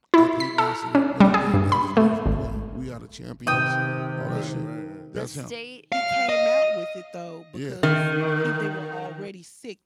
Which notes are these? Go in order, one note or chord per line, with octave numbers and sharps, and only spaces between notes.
E4
B6
A4
C#4
G3
G#4
G2
B5
A3
G#1
C3 D#3 G5 D#6
F5
D#5
D#3